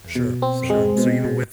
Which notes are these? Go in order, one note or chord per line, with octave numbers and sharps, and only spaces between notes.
B2
C4
G#3
B2
B2